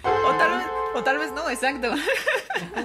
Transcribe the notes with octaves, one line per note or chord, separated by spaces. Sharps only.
G#4 A4 C5 F#5 C6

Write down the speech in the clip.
O tal vez, o tal vez no, exacto.